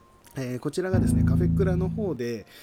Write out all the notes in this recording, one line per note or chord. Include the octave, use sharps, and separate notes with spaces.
A1 E2